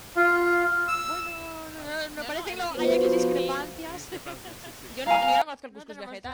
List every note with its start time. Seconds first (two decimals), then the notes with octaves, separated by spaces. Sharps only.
0.16 F4
0.88 E6
2.76 F3 B3 F4 F#4 B4 C5
5.06 F5 G#5 A#5